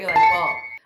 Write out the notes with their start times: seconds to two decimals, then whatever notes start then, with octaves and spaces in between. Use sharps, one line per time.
0.09 C7
0.16 A5
0.23 C#7